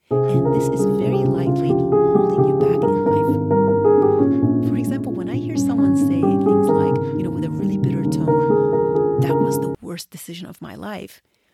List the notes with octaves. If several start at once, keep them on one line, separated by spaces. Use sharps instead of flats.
C3 G#4
C#2
A#4
C#2
G3 G#4
C3
G4
C#2
C#3 F4
F2 G4
F2 G#4
G#3 G4
C#3 G4
F2 G#4
G#4
G2 A#4
G#1 A#4
G#1 A#4
G3 A#4
A#4
G2
G#4
G#1 G4
A#2 C#4
A#1
A#1
G#3
A#2
A#1
G2 C#4
G#1 C#4
G#1
G3 G4
G2 G#4
G#1 A#4
C#3
D#2
D#2
G3
C#3
D#2
C#3 A#4
G#3 G#4
F2 A#4
F3 G#4
C#3
A#4
G#3